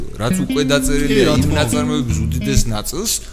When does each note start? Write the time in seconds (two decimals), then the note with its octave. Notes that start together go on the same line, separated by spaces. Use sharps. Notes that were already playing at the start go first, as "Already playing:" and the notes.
0.30 F#3
0.50 C4
1.38 F2
1.72 B3
2.10 D#2
2.41 G#3